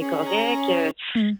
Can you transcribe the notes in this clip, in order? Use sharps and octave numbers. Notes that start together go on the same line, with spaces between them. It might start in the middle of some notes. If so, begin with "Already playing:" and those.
Already playing: C#4 G#4
A#5